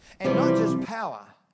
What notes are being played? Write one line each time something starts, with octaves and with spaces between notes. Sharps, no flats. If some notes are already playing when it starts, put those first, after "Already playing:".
C3 E3 F3 G3 C4